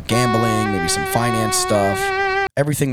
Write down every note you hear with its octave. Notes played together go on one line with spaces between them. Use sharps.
F#4
G4
F#4
G4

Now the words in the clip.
gambling, maybe some finance stuff. Everything